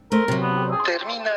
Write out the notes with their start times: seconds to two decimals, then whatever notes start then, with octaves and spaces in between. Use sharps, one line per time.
0.12 A3 A#4 C5
0.28 C3 F#3
0.42 B3
0.71 G#4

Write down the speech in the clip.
Termina